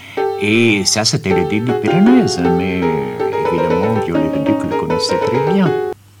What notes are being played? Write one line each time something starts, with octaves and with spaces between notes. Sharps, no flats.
G4 A4
G4 A4
F#4 G#4
F4 G4
F#4 G#4
G4 A4
G#4 A#4
G4 A4
G#4 A#4
A4 B4
A#4 C5
A4 B4
A4 B4
G4 A4
C#4 D#4
C#4
C#4 D#4
G#4 A#4
A4 B4
A#4 C5
A4 B4
G#4 A#4
G4 A4
F#4 G#4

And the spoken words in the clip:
Et ça, c'était l'idée des Pyrénées, mais évidemment, Viollet-le-Duc le connaissait très bien.